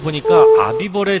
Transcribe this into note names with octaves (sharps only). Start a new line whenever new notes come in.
A4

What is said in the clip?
보니까 아비벌에